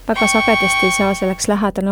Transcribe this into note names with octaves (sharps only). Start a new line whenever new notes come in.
G5 C#6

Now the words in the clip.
väga sagedasti ei saa selleks lähedane